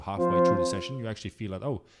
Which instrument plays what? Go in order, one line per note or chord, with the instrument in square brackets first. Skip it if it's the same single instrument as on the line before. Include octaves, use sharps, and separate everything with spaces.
[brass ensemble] F3 C4 F4 C5